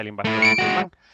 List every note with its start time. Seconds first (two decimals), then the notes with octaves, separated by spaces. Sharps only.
0.25 A3 E4
0.42 C#7 D7
0.59 G#3 F#4